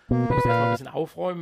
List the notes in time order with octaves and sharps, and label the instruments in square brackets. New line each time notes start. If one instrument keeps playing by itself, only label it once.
[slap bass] B2 [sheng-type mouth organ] A#3
[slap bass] A#2 [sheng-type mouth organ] B4
[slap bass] B2
[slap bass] A#2 [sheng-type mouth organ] F5